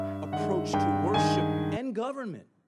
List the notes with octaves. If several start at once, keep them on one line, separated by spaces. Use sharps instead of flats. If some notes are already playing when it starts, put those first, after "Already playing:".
Already playing: G2 E5
D#3 G#3 F#5
G2 G5
D#3 G#3 G#5